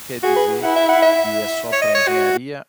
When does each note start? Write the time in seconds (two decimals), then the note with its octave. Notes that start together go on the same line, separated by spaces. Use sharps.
0.23 F#4 G#4
0.36 B4
0.63 E4 F#5
0.76 E5
0.89 F#5
1.02 E5
1.73 C#5
1.82 D#5
1.95 C#5
2.07 F#4